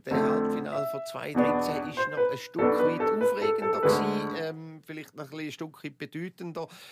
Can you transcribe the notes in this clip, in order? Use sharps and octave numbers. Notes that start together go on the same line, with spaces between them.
F2 D3 A3 C4
E5
E2 B2 B3 D4
C5
B4
B1 B2 B3 D4 A4
B4
A4
B4
A4
A4
A4
D2 D3 G#3 B4